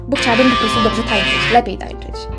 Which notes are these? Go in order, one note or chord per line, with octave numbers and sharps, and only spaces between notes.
A#2
C3
C3
C3
C#3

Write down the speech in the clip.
Bo chciałabym po prostu dobrze tańczyć, lepiej tańczyć.